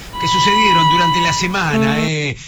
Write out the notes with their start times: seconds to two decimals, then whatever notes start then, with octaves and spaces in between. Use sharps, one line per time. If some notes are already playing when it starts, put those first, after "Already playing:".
0.18 B5
1.71 A3